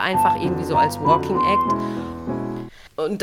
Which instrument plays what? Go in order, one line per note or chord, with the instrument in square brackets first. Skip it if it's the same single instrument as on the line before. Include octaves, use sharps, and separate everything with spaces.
[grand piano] G1 [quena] A5
[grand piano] F2 D3 F#3
[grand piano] G1 [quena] A#5
[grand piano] F2 D3 F#3 [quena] B5
[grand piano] E2 [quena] C6
[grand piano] B2 G#3 C#4 E4
E2
B2 G#3 C#4 E4